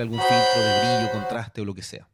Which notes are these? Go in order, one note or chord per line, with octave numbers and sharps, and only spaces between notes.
F#3 F#4 C5 B5 D#6 G6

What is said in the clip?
algún filtro de brillo, contraste o lo que sea?